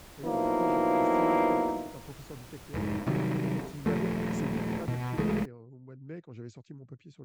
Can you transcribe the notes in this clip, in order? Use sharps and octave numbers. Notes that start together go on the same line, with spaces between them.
F3 F#3 A#3 B3 D#4 E4
F1 G#2
C3 D#3 F#3 G3
D#1 F2 F3 A3
B2
C2 E3 G#3 A3